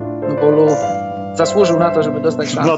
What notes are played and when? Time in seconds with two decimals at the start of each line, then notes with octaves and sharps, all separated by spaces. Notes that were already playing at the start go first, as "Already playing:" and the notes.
Already playing: A2 A3 D4 F4
0.22 A2 A4 C5
0.37 B4 D5
0.52 E3 B4 D5
0.67 D5 F5
0.82 G2 D5 F5
1.11 G2
1.41 G3 C5 E5
1.61 C5 E5
1.71 G2
1.81 C5 E5
2.01 B2
2.30 A3